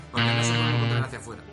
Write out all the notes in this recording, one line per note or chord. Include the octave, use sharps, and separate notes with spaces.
A#2